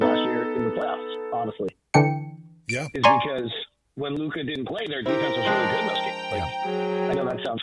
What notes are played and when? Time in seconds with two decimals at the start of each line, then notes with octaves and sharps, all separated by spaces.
0.01 B3 D#4 A4
1.94 D3 E3 D4 G5 C#7
2.69 D7
3.04 D5 G#5 A#5 C6 C#6
5.06 E4 G4 A#4 C5 G5 A#5
5.45 F3 G#3 D4
6.64 F#3 G#4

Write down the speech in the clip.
last year in the playoffs. Honestly, yeah. is because when Luka didn't play, their defense was really good in those games. Like, Yeah. I know that sounds